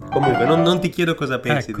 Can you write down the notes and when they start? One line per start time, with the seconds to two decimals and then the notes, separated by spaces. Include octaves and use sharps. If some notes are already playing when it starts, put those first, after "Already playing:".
Already playing: G1
0.12 D3 G5
0.23 F#5
0.34 F#3 F5
0.46 E5
0.57 F3 D5